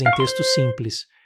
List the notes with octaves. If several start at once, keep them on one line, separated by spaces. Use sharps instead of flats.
F5
C#6
C6
C5